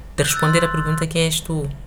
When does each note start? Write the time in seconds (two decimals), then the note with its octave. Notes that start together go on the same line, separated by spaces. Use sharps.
0.18 G6
0.24 F#6
0.31 E6
0.37 A6
0.43 C6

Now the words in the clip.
de responder a pergunta quem és tu,